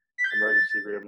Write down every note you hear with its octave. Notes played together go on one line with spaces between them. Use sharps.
B6
G6
A6